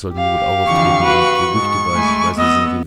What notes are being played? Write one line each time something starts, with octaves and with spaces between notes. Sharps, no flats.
G4 F5
F2 D3 E3 C#6
F#4 B4
G#2
G#3 A3 G#5 B5
B3 D#5 E6